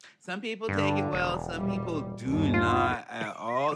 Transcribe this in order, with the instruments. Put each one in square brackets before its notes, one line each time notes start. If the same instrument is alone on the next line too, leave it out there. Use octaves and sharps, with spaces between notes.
[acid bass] G2 [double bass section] D3
[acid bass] E1
[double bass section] A#2 G3
G1 D#2
[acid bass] F4